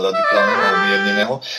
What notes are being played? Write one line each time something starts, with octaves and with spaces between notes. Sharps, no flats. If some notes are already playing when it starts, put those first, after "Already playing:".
E5
D5
C5
B4
G4
A4
G4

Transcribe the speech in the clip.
radikálneho a umierneného.